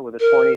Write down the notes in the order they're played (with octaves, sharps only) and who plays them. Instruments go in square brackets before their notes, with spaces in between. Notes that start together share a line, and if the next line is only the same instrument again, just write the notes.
[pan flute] A#4